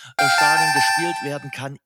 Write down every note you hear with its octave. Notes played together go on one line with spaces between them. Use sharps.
F5 G5
G5 A5
G5 A5
G5 A5